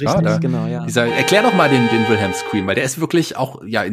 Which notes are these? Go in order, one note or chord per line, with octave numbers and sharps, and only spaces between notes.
E3
G#4 A#4 G5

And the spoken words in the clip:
Richtig, ja? Da, genau, ja. Dieser, erklär doch mal den den Wilhelm Scream, weil der ist wirklich auch ja in